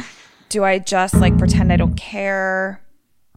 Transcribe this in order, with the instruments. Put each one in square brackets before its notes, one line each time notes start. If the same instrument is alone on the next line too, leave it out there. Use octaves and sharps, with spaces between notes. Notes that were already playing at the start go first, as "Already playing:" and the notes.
[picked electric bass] A#1 E2 G#3